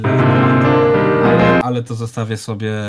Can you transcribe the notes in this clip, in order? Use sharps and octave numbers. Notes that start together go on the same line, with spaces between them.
G#2 C3
A#2 D3
G#3 C4
A#3 D4
D#3 G3
F3 G#3
G#3 C4